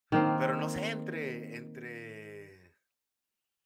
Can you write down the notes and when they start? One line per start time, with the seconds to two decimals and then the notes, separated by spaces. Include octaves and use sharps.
0.12 D#3 A#3 C4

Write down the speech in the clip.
Pero no sé, entre, entre,